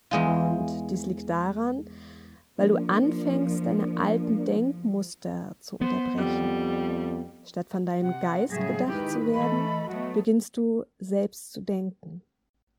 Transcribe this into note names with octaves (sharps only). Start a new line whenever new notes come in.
E2 G#3 F4
F3 A#3 D4
B3 C5
F2 G3
C3 F#5
A2 C#3 F#3 G3 G#4 E5
G#2 D#3 D#4 E4 G4 B4
E3 A3 A4 D#5 B5
F#3 A3 B3 F#4